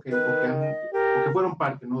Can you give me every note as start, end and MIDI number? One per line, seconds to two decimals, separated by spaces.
0.11 0.81 51
0.11 0.45 71
0.60 0.90 75
0.93 1.28 67
0.93 1.32 70